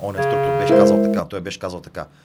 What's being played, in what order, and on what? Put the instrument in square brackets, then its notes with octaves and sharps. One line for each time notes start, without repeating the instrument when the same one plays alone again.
[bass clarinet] C#3 [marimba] G#6
[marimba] G#3 A#4 [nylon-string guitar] E4 C5